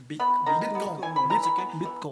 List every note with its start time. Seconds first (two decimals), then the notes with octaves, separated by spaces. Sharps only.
0.20 B3 B5
0.46 D#3 A#5
0.75 B3
1.02 E3 G#5
1.16 B5
1.30 E3 A#5
1.43 B5
1.58 B3
1.85 E3